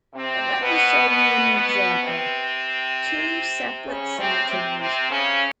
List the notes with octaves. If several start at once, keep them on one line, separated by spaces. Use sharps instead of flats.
C3 C4
B2 B3
B2 B3
B2 B3
C3 C4
C#3 C#4
C3 C4
C3 C4
C3 C4
C#3 C#4